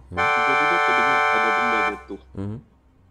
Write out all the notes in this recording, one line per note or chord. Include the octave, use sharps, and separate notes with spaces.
A4 D5 F#5 G5 C6